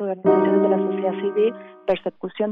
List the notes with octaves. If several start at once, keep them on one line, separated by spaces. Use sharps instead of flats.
G3 D#4 F#4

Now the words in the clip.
organizaciones de la sociedad civil, persecución